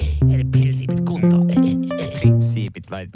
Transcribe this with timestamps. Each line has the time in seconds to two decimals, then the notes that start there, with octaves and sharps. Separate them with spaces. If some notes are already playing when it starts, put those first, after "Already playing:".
Already playing: D2
0.22 C3
0.54 C3
0.89 F3
1.23 F3
1.57 C4
1.91 D5
2.24 A#2